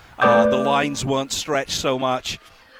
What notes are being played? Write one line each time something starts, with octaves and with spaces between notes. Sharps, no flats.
A3 B4 D5 D6 G6